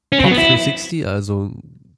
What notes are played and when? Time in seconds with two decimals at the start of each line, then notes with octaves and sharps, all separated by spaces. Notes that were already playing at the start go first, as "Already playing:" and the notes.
0.12 C#4
0.19 C4
0.25 F#3
0.31 B3
0.38 E4